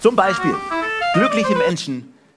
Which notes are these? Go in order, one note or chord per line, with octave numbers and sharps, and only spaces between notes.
A#3
F#4
G4
E4
A4
F5
D#5
D5
C5
B4